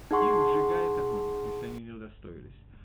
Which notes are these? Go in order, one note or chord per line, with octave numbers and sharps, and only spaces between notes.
D#4 G#4 F#5 C6 C#6